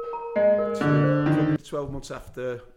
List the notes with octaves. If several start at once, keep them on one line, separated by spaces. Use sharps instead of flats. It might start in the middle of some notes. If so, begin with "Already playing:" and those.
Already playing: A#4
A#5
G#3 D#5
A#4
D3 G#4
C5
D#3 F4